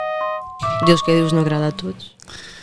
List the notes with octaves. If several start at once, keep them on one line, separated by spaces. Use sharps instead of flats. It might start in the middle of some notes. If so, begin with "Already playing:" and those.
Already playing: D#5 F#5
C6
E5 D6
C#6
D#5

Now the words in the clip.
Deus quer Deus não agrada a todos.